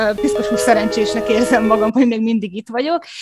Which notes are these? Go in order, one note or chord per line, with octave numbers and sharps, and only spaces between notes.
G#4
D#5
B4
E4
G#4
D#5
B4
E4
G#4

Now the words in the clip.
piszkosul szerencsésnek érzem magam, hogy még mindig itt vagyok,